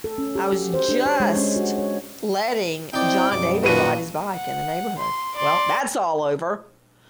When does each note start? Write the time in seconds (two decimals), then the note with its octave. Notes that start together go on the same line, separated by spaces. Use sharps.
0.04 A4
0.18 C#4
0.35 G4
0.53 F#4
0.74 C5
0.89 D4
1.06 C#5
1.20 G#3
1.37 C#4
1.56 F#4
1.78 C#5
2.94 C4 D#4 E4 D5 G5
3.31 F#2 B2 G3 D6
3.64 A#2 F3 F#4 B4 D#7
4.32 F#5
4.98 C6
5.35 D5 C6